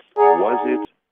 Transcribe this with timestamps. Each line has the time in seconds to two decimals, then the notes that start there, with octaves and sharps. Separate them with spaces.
0.17 G#4 D5 F#5 A#5
0.58 D#4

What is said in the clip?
Was it